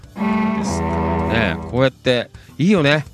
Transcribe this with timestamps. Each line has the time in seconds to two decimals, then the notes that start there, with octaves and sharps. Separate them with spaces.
0.17 G3 A3
0.66 E2 G3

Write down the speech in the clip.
そうですか。ねこうやって、いいよね。